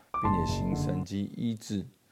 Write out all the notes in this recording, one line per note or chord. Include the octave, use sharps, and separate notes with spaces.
D6
F#1 A5 C6
F#1
D3